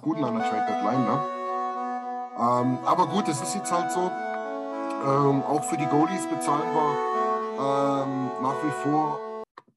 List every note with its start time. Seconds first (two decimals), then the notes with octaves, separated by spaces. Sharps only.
0.12 A3
0.39 B3 F#5
0.66 B3 E5
0.93 F#4 C#5
1.21 F#4
1.48 B3
1.75 B3
2.01 B3
2.28 B3
2.55 E4
2.82 E4 C#5
3.09 B3 B4
3.36 B3 C#5
3.63 E4 F#5
3.90 A3
4.17 A3
4.44 C#4
4.71 E4
4.98 A3
5.25 B3
5.52 B3
5.79 E4
6.06 E4 E5
6.33 B3
6.46 A4
6.59 B3
6.87 F#4
7.14 A3
7.41 A3
7.68 C#4
7.95 F#4
8.22 A3
8.49 F#4 B4
8.76 A3
9.03 A3